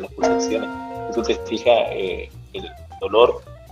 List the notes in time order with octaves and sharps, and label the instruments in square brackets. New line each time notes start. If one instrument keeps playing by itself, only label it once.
[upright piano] C4 A#4 F5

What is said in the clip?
las pulsaciones. Si tú te fijas, eh, el dolor